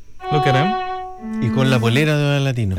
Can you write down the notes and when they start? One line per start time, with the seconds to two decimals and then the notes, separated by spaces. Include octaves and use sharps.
0.22 F#4
1.20 A3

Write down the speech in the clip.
Look at him. Y con la polera de latino.